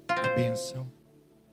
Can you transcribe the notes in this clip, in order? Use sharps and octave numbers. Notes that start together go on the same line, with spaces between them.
F4
C4
C5